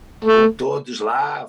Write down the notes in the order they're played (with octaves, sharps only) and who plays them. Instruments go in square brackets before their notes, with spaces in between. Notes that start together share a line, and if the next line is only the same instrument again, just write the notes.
[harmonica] A3